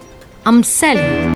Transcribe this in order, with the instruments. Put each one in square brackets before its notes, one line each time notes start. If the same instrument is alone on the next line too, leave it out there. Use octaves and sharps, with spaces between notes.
[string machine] E2 [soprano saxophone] D4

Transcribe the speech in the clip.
Selly